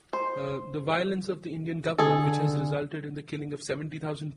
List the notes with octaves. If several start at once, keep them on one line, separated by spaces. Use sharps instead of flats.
C5
D3 G#4 A4